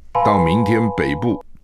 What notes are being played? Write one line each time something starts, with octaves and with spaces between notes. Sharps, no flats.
B4 F5 G#5 A5 B5 C6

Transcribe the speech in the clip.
到明天北部